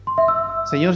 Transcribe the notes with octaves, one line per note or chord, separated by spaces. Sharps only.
C6
E5
E6